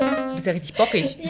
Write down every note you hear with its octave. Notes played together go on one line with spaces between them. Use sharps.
C4
C#4
D#5
C4